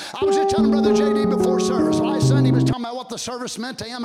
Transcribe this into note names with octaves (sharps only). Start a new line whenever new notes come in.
G4
A3
G#4
F#3
F#4
D#4
C3
C4
E4